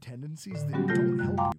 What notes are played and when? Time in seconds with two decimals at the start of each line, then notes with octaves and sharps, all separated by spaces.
0.51 A2 D3
0.73 F#3 G3 B3 C#4 F#4 G4
0.88 C3 A3 F4 A4 G6 A#6
1.19 F#2 G3 F#6
1.38 F5 G5 G#5 A#5 C6 D6